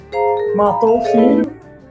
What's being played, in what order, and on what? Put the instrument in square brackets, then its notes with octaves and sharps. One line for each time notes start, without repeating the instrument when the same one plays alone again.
[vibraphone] G#4 C5 F5 A#5
G#4 A#4
F5 A#5 B5
E5 F5
G#4 A4 C#5 D#5 F5
A3 B3 E4 B4